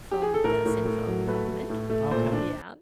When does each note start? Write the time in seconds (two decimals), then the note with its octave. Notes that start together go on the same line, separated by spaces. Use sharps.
0.11 G4
0.22 G#4
0.34 A4
0.44 A2 A#4
0.65 A2
0.85 A2
1.07 F#3
1.27 A3 B4
1.48 A3
1.70 A2
1.90 A3
2.11 A#2 C5
2.33 D4